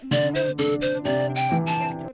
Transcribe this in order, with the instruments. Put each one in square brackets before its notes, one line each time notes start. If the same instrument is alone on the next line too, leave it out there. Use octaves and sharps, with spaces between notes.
[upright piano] D3 [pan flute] D5
[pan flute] C5
[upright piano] D4 [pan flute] A4
[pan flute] C5
[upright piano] C3 [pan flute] D5
[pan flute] G5
[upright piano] E3
[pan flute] A5